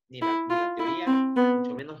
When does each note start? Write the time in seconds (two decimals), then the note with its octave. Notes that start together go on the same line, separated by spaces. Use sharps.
0.22 E4
0.50 F4
0.79 E4
1.07 C4
1.37 B3